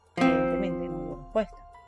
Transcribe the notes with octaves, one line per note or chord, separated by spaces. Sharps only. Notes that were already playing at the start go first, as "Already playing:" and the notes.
F3 C4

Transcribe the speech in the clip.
Evidentemente no hubo respuesta,